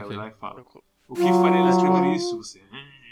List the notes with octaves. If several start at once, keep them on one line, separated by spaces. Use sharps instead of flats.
F#3 F4